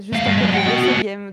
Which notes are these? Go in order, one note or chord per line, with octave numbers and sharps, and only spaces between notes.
A3 F5
G2
F#3 G#3
F#5 G5
B3 F#4
A#3 F#4